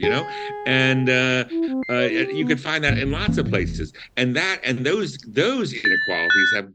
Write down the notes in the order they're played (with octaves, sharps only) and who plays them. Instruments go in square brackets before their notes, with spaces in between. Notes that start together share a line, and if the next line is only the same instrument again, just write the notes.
[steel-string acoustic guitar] G#4
[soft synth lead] E4
C4
C7
C#5
E4
G4
B3
[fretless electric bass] A1 A2 A#3
G#1
F#1 E3 A#3 C#4
A2 F#3
F1 E2
[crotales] A6
F#6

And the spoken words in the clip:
you know? And uh, uh, you could find that in lots of places. And that and those those inequalities have